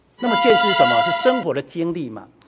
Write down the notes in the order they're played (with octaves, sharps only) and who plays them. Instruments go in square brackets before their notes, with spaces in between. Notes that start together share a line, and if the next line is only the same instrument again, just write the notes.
[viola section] F5 B5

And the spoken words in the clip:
那么见识是什么？是生活的经历嘛。